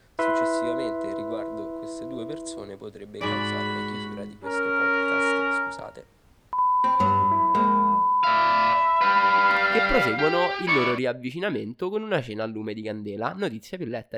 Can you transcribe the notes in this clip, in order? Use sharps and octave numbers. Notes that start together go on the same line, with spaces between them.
E4 B4 E5 C6
G#2 F#4 G#4 D5 B5
C#4 A#4
C4
G2 F#3 B3
E4
F2 G#3 A#3 C5
D5 E5 F5
G3 B4 F5
G4
E4 D5 C#6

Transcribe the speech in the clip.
successivamente riguardo queste due persone potrebbe causare la chiusura di questo podcast. Scusate. che proseguono il loro riavvicinamento con una cena a lume di candela, notizia più letta